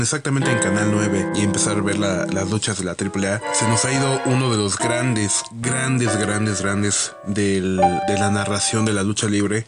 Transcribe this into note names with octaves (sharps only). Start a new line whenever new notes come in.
E3 G3 C5
E3 G#4
D4 A#4 B4 C#5 F5 B5
C4 F5 G#5
E4 F4 A#5
E3 A#3
E4 F#4 C#5 D5
D5 G5